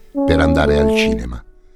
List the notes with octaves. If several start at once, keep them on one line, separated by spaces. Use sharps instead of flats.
C#4
A3